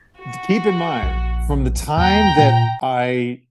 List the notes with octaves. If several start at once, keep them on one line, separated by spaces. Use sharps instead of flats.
F#4
A#1
D#2 G5 A#5
A#2